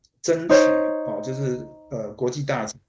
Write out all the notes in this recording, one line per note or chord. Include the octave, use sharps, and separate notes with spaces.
D#4 C5 C#5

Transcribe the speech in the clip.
争取哦，就是呃国际大，